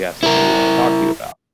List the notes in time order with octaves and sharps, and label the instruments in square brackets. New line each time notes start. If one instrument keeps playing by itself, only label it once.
[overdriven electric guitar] E4 A#4